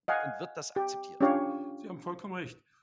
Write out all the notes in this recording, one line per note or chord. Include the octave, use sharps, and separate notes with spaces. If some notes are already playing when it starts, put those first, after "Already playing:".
D#5 F5 F#5 G#5
G4
C#4 D4 F4 G4 C#5 F5